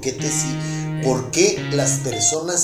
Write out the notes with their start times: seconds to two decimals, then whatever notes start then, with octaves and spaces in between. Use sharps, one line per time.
0.20 D#3
1.58 C#3
2.13 F5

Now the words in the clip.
qué te sí, por qué las personas